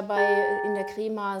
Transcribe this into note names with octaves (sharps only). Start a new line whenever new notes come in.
G#4 G5 A#5 A6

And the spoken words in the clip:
bei in der Crema